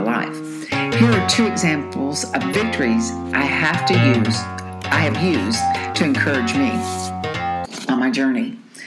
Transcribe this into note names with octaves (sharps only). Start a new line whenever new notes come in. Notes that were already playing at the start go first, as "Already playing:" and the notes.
Already playing: D#3
C#3 C#4
A#2 A#3
F#2 F#3
F#2 F#3
F#3
F2 F3
C3
A#2
G#2
G#2
F#2
F#2
G#2
F#2
F#2
F2
F#2
G#2
G#2
F#2 F#3
F#2 F#3
D#3
F2 F3